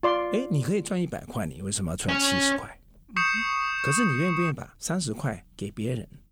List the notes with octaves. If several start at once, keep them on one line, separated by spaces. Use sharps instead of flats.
F4 D5 C6
C#4
C#6 D#6 G6 C7 C#7 E7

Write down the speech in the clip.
哎，你可以赚一百块，你为什么要赚七十块？嗯哼。可是你愿不愿意把三十块给别人，